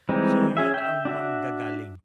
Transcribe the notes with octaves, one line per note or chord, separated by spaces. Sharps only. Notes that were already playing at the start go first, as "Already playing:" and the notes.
E3 G3 G#3 C4 D#4
C#4 G#4 E5
E5 G5
D4 F#4 E5